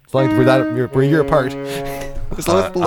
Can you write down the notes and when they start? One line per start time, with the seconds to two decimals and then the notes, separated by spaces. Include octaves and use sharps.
0.16 D#4
0.90 C#3
2.50 F#3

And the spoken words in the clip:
It's like we're that we're, we're a year apart. What's Uh, look- look?